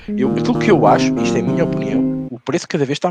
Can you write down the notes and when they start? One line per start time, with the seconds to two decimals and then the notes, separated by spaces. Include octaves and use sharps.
0.08 G#3
0.24 A#2
0.31 D#3
0.55 A#2 D#3
0.78 D#3
0.86 C3
1.01 C4
1.17 A#2
1.24 F#3
1.47 C3 D#3
1.70 D#3
1.94 C4